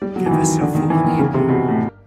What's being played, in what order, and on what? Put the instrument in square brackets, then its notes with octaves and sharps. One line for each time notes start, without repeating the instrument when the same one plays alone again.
[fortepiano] G3
F#3
E3
D#3
D3
D#3
E3
D#3
C#3
C3
B2
A2